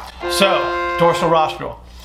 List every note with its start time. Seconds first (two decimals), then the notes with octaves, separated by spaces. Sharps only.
0.21 F4 C5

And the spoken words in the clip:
so dorsal rostral,